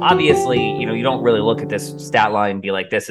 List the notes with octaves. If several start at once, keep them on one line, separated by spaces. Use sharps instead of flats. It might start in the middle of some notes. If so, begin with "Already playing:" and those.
Already playing: F3
F#4
F3
F#4
G4
D3
G4
F3
C#4
D3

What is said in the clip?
Obviously, you know, you don't really look at this stat line and be like, this